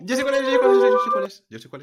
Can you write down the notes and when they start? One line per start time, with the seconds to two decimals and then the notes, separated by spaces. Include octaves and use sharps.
0.12 C5
0.25 C5
0.38 C5
0.51 B4
0.63 G4
0.78 B4
0.94 D6
1.12 C5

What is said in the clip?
Yo sé cuál es, yo sé cuál es, yo sé cuál es, yo sé cuál